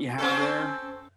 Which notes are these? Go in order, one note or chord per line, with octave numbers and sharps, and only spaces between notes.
C4 C#4 A4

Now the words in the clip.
you have there,